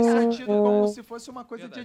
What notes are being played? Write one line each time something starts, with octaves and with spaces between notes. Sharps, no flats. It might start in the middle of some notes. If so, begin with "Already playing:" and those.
Already playing: A#3
G#3